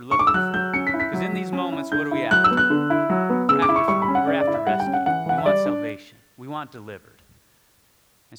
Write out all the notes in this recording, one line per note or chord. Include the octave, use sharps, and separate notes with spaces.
C#6
D6
E6
F#3 F#6
F#3 G6
C#4 C#7
B6
E4
B6
F#3
F#3
C#4
E4
D3 G6
E4
F#3 F#6
E6
B3
F#6
D3
E4
F#3
B3
C#3 E6
D6
E4
C#6
G3 C#6
B5
C#4
F#5
C#3 D5
D5
E4
E5
G3 F#5
G5
C#4
F#5
E3 F#5
E3 F#5
E5
G3 D5
D4